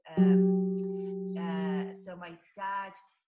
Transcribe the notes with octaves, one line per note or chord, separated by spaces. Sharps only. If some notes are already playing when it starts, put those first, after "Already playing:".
F#3 G4